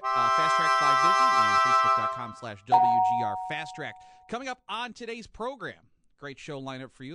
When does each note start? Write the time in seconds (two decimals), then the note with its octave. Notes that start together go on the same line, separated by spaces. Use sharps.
0.03 G4 E5 C6
2.72 F#5 A#5